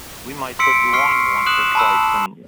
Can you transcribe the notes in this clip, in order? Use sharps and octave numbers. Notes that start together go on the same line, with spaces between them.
C6 E6 B6 C#7 D7
C#6 F6 C7 D7
D#6 F#6 E7 F#7
A5 B5 E6